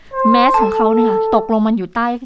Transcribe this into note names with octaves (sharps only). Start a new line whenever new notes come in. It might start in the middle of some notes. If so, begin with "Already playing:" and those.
C5
A4 A5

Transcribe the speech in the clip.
แมสก์ของเขาเนี่ยค่ะตกลงมันอยู่ใต้